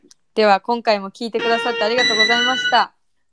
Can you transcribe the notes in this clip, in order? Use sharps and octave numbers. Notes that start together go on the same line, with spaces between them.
A#4
B6
F#6